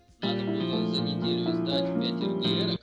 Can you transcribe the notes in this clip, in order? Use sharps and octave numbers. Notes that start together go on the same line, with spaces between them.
A#2 G3
E4
F3
A3
A#2
A#2
E4
C#4
A#3
G3
A2 F3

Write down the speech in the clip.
надо было за неделю сдать 5 РГР,